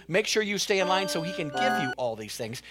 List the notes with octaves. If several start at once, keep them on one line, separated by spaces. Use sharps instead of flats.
D4 G6
C3 A3 G#4 F#5 F#6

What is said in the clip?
Make sure you stay in line so He can give you all these things.